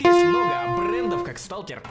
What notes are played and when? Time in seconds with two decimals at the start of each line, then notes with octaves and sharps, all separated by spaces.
0.05 F4